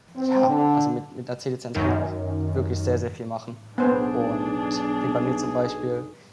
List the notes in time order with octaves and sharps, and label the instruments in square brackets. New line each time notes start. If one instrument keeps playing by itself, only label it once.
[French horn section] C4
D3
[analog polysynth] F#2 D#3
[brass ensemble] B1 [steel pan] B3 C5 [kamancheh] D4 [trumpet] G#4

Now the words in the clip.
Ja, also mit, mit einer C-Lizenz kann man auch wirklich sehr, sehr viel machen. Und wie bei mir zum Beispiel,